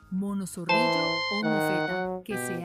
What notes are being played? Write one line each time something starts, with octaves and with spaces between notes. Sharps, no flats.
E3 C5 A5 C6
D#3 F#5
F#3
B2 G4